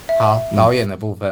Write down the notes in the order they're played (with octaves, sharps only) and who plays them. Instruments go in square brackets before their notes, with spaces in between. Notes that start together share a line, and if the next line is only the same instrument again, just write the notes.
[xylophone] E5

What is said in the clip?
好，导演的部分。